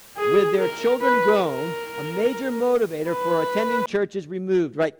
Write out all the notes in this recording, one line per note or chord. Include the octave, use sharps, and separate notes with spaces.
G#4
A#4
B4
A#4
B4